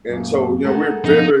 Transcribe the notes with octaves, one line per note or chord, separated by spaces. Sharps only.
F#2 A#2
A3 G#4 A#4 E5 F#5
B2 F3 D#4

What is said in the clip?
and so you know we're very very